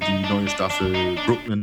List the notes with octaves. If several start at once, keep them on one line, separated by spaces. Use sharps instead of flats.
D#4
D4
D4
D4
D#4
D4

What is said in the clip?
die neue Staffel Brooklyn